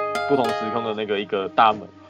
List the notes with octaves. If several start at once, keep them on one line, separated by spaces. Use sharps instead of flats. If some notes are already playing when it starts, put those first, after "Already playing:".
Already playing: G#4 D#5
F5
G#4 D#5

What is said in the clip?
不同时空的那个一个大门，